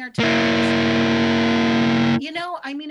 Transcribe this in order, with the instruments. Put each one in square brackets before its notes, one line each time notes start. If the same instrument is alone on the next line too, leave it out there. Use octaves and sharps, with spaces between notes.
[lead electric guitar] A#3 E4